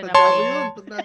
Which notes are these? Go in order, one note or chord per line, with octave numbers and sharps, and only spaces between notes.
C#5 A5 C6